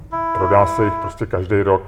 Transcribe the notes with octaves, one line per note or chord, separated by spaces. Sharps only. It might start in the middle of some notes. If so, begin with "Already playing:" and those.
E4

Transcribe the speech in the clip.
prodá se jich prostě každý rok.